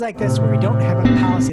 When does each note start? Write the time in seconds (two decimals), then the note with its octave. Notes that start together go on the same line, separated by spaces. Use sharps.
0.15 A2 C3
1.05 B3 C4